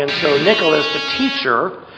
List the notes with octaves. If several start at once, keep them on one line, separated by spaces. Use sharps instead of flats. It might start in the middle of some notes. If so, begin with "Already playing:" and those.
F3 G3
C#4